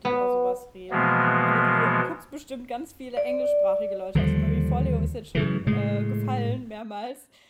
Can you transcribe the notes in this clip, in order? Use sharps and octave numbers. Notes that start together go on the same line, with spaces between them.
B3
B2 E3 F3 G#3 A#3 B3
D5
D#2 D3 F3 G3
F#2 C#3 E3
A2 C#3 G#3